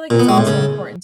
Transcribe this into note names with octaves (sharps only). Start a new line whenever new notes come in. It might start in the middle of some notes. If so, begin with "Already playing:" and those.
A#2
B3
G#3
A2
C#3